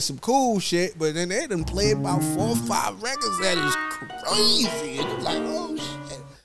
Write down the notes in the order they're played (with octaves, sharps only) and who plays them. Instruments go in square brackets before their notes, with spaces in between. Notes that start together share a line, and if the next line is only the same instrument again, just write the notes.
[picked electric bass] B1
C#3
D#3
A#2
A#2
[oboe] D5
D5
E4
F#4
D#4
[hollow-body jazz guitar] F#5
D#3 A#3 G#4 C6
A#4 E5 G5 G#5 B5
C2 A2 F4 F#4 B4 B5
A#3 D#4 G4 A4
C#3 D4